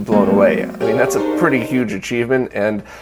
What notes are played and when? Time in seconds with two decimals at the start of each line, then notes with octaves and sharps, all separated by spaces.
0.11 F#3 G#3 A#3 C4 F#4
0.81 G4 G#4 C#5 D5 F5
1.17 D4 D#4 A#4 C5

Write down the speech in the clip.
blown away. I mean, that's a pretty huge achievement and